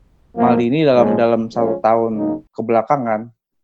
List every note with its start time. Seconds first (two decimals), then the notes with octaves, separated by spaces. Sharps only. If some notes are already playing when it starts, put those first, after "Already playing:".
0.36 F#2 F3 A#3
0.95 G#2 F3 G#3 C#4
1.54 F3 G#3 C#4 F4
2.12 C#3 F#3 A#3 D#4